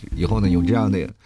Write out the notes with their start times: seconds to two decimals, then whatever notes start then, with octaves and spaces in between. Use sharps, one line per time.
0.12 E4
0.23 E4
0.33 D4
0.44 C4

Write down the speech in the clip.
以后呢，有这样的